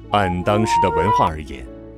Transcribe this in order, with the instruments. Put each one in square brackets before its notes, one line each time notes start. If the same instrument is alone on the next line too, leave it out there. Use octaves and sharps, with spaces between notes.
[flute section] G#5
F4
A#5
A#4
B5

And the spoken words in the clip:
按当时的文化而言，